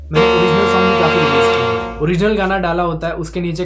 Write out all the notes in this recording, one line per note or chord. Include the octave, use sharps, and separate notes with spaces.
F3 F#3 A#3